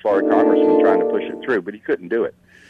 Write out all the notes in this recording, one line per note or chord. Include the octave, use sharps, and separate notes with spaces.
A#3 D4 D#4 F4 G4 A4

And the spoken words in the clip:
Florida congressman, trying to push it through, but he couldn't do it.